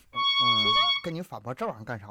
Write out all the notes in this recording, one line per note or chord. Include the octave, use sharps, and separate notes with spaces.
C#6